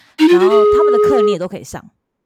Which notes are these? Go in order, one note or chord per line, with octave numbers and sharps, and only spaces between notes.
D#4
F4
F#4
G#4